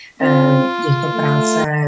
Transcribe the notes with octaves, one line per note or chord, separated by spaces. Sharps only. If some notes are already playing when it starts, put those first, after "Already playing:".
C4 F4
A3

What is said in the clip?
eh, je to práce,